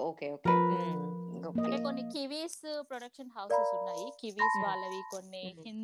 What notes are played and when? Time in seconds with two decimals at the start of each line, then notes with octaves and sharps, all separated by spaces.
0.45 F3 A#4 B4
1.55 A#3 D#5
3.50 A#4 D5 F5 A#5 B5
4.39 A5 B5 C6 A#6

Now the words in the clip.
Okay okay. అంటే కొన్ని కివీస్ ప్రొడక్షన్ హౌసెస్ ఉన్నాయి. కివీస్. వాళ్ళవి కొన్ని